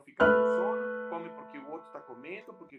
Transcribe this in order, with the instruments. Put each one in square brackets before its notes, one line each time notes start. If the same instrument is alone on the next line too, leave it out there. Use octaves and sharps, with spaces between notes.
[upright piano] A3 B4 F6 F#6